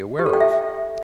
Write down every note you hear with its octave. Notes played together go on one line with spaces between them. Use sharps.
G4
A4
G5
E5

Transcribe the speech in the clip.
aware of.